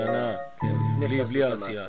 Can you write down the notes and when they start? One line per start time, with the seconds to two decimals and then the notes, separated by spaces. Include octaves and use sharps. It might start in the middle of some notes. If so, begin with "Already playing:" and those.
0.07 C#5 F5 D#6 A#6
0.60 A2 D3 A5 B5